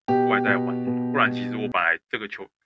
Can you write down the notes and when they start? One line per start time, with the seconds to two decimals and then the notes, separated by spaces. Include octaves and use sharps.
0.08 B2 G4
0.47 B2
0.87 B2
1.25 B2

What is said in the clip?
外在环境，不然其实我本来这个球。